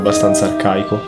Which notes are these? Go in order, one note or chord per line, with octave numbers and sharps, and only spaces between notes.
D#4 D#5 E5